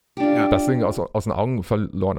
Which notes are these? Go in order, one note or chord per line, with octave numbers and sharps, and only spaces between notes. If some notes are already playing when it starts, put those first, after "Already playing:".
D4 F4 G4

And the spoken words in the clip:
ja. das Ding aus, aus den Augen verloren.